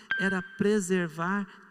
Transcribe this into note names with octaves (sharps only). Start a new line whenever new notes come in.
G6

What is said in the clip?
era preservar